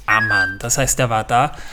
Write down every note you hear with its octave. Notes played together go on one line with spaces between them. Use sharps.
A#6
G#6
G6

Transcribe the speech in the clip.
Amman. Das heißt, er war da,